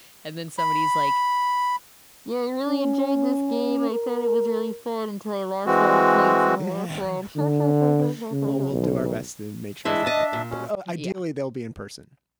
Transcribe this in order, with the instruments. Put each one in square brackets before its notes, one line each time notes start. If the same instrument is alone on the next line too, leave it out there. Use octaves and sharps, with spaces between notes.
[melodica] B5
[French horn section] C#4
A#4
[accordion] E3 G#3 C4 F#4
[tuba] D3
C#3
B1
[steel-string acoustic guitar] E3 G#3 E4 [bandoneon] D4 E5
[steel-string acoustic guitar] D#5 A5
A#2
[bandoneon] B2 C#4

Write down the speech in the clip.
And then somebody's like, Yeah, I really enjoyed this game. I thought it was really fun until I lost all the points in the last round. Well, we'll do our best to make sure it's not like that. But uh, ideally, they'll be in person.